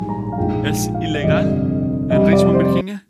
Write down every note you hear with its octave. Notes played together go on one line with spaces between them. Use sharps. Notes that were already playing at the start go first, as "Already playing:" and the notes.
Already playing: A#1 G#2 G3 G#5
A#5
F5
A#1 G#2 F3 G#3 G5
G5
F5
D5
G1 F2 C3 D#5
F2 C3 G3 D#5
D5
C5